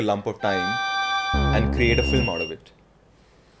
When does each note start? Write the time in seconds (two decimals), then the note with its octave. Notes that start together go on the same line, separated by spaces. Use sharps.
0.44 G5 D6
1.34 C#2
1.80 F7